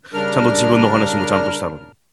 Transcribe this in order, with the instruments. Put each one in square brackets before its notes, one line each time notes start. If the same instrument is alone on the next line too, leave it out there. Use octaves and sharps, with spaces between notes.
[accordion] C#3 G3 D4 A#4 F6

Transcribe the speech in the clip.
ちゃんと自分の話もちゃんとしたのに。